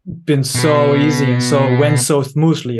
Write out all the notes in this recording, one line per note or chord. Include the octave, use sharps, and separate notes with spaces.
B2 B3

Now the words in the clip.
been so easy and so went so smoothly.